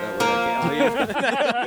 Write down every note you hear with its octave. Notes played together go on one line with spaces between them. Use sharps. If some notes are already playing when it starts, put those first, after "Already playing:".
Already playing: F3
A#3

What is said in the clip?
That way I can't leave.